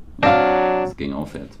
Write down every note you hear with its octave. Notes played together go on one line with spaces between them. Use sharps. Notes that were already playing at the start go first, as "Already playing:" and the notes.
F#3 C4 D4 F5